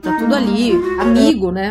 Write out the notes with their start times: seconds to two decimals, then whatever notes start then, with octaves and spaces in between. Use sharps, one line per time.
0.03 D#4
0.19 A#3
0.31 G#3
0.43 A#3
0.57 G#3
0.68 F4
0.83 F#4
1.00 C#5
1.15 A3